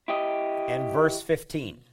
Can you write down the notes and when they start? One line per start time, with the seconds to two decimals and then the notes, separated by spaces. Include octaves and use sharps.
0.08 E4 G4 D#5